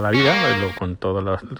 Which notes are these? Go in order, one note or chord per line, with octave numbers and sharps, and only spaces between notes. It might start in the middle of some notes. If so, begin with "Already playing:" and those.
C#4
F#4
A#3